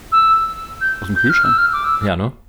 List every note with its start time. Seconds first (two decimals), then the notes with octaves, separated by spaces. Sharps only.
0.12 E6
0.81 G6
1.16 G6
1.30 F6
1.44 E6
1.58 F6
1.73 D6
1.85 E6